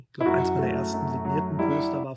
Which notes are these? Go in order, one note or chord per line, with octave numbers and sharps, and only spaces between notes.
E4
F#2 F#4
A3
F#2
F#3
G3 E4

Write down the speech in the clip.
Ich glaube, eins meiner ersten signierten Poster war